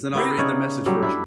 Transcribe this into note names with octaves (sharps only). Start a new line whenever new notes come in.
B3 E4 G4 A#4
C#3 D#4 C#5 D5
F#3 G3 A3
D4 E4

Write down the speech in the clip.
Then I'll Read it. the message version.